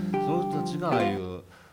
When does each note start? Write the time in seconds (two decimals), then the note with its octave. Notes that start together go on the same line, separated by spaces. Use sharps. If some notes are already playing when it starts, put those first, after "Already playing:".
Already playing: G2 F3
0.13 D3 G4
0.53 F3
0.92 B3 G4
1.00 F4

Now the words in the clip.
その人たちがああいう